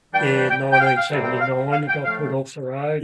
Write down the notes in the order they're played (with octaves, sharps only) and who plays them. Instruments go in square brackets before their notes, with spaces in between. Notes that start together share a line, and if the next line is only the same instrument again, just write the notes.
[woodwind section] G2 E3 G3 D4 G5
G5
G5
G5
F5
G5
F5
C2 C3 G3 C4
G5
F5
F5
G5
A2 F3 A3 F5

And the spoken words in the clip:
yeah, 1979. It got put off the road.